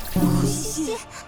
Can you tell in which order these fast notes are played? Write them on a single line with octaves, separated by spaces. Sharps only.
F#3 F3 D4 C3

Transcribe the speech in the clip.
胡西西，